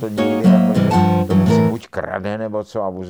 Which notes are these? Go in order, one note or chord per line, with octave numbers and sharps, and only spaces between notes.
A#3 D#4 F#4 G#4 C#5
F#3 A#3 C5 C#5 D#5 E5
G#2 C3 E3 G3
G2 F3 F#4 C5 F#5 A5
G2 E3 F#3
A2 E3 A#4